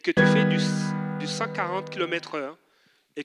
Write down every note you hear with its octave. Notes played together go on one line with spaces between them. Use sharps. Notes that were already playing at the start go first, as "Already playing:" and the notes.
D#3 G3 B3 B4 G#6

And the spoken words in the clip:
que tu fais du, 140 km/h et